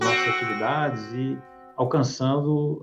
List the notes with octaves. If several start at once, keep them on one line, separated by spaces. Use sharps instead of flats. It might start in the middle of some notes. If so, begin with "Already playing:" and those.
C4 F#4